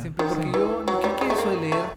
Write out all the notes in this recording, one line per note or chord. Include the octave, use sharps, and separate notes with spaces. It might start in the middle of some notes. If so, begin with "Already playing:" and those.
D#3
E3
F#3
G3
G#3
A3
A#3
A3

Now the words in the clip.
siempre, porque Sí. yo. ¿qué, qué es eso de leer?